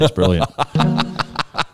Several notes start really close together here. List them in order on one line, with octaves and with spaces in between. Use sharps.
D#3 A#3 F#3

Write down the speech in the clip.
It's brilliant.